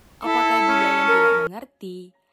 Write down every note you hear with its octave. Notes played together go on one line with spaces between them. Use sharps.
E4 A4
C#4
A#4